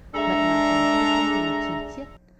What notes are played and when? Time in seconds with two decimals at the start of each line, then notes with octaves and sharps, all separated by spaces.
0.15 G#3 D4 A4 E5 A#5